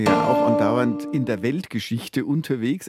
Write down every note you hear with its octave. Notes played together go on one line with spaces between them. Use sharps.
A#3 D4 F4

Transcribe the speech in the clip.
ja auch andauernd in der Weltgeschichte unterwegs.